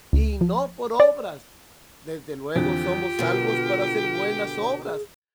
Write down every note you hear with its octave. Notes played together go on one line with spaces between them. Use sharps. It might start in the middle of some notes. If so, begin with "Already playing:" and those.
C#2
F3
D5
F2 D3 E3 F4 G4
B2 D3 A4 A#4
G#4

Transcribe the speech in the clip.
y no por obras. Desde luego somos salvos para hacer buenas obras,